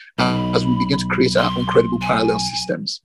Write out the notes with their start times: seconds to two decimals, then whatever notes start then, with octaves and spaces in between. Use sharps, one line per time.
0.18 B1 B5
1.38 C6
2.01 G#5